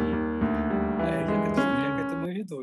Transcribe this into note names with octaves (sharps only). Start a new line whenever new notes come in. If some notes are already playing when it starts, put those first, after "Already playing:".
Already playing: D#2 G3
D#2
D2
G3
E3
G#3
C#4